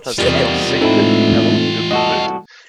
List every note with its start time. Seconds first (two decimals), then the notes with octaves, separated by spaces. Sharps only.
0.18 E2 C3 D#3 G3 F4 G4
0.81 A2 D3 E3 G#3 C4 D#4 E4 A4
1.91 C2 F#4 A4 D#5